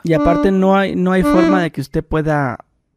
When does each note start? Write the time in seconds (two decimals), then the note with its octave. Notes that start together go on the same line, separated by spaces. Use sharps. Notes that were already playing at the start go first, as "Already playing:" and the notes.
0.11 D4
1.22 D4
1.35 E4
1.49 D4